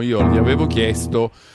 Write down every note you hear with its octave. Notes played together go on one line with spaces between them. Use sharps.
E2 A#2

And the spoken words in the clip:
Io gli avevo chiesto